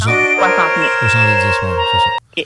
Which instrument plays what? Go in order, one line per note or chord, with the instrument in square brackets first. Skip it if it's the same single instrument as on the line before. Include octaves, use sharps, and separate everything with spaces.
[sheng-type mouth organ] D4 F#4 D#5 [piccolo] D7
[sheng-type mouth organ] A#4 C5 C#5
[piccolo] E7
A#5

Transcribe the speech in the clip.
60. et 69. 70, ouais, c'est ça.